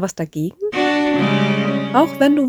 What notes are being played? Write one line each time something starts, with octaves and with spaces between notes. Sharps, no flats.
D4 F#4
C#3 G3 G#3
C#4